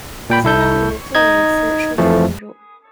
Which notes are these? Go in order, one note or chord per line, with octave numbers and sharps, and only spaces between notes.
A#2 G5 B5
C2 E4 A4 G6
D#4 D#5 G#6
F2 E3 F3 A3